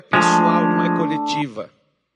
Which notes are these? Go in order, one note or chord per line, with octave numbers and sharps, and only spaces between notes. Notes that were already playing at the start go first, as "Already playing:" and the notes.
F3 G#3 A3 D4